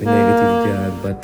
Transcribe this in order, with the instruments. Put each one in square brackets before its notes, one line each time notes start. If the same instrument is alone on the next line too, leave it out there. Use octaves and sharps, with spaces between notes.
[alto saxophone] A#3